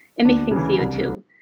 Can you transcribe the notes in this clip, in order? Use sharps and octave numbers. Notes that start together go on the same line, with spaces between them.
D2 D4
C#3
E3
C2